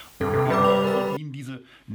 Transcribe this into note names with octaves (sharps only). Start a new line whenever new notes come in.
G2 A4
C3
G3 B4 B5 D6
C5 F7
A#4 B5